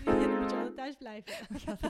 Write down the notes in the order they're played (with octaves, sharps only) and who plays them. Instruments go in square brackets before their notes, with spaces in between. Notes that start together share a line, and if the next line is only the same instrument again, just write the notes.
[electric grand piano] G#3 C4 D#4 F4 G#4 A4